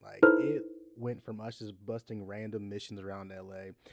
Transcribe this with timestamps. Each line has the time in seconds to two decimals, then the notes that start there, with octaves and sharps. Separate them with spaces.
0.23 D#4 E4 A4 B4 C5 F6